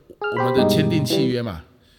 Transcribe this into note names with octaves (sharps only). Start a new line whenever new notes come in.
G#4 F6
G4 C5 B5
G2 B2 G#3 D#4 G4
E3 G3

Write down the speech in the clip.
我们的签订契约嘛，